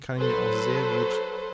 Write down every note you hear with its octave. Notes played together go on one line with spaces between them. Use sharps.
F#3 A4 B4 C5